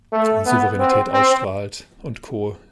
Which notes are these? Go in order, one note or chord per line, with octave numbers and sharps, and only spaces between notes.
A3
B3
C4
C4